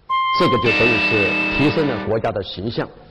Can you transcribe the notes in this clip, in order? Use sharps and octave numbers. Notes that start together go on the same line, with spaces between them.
C6
G3 D#4 E7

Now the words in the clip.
这个就等于是提升了国家的形象，